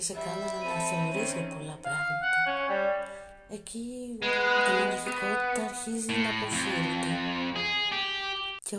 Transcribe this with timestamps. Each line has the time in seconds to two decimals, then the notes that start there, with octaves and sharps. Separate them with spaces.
0.14 G3 E5 B5
0.62 C4 A4 D#7
1.11 D#3 C4 C#4
1.85 F5
2.22 F#5
2.46 C#4
2.69 G3
4.22 G#3 B3
5.07 B3
6.09 A2
6.52 F2
7.56 G#4
7.92 G4